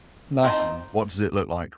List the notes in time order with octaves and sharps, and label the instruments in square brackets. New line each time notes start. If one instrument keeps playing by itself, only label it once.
[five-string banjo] F3 C4 D#4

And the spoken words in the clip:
Nice. And what does it look like?